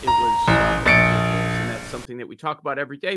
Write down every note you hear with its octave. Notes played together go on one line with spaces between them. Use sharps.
A#5
A1
A#1 A6 C#7 D7